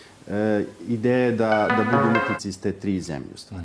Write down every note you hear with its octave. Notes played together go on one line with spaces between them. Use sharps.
F#5
B3
C#3
C5